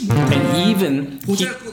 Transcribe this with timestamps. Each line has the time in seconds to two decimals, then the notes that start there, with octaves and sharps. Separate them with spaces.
0.10 A#2
0.16 D3
0.22 C3
0.28 G#2
0.35 F3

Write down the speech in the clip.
And even he,